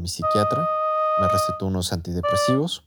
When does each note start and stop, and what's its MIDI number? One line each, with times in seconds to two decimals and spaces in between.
0.23 1.61 75
2.24 2.54 74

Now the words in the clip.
mi psiquiatra me recetó unos antidepresivos.